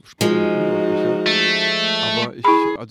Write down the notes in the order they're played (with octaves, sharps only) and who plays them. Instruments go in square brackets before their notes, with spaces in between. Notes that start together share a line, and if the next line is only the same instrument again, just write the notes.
[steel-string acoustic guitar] F3 G#3 [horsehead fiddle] D#4 F#4
[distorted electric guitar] A3
[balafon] E4 B5 [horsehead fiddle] G#4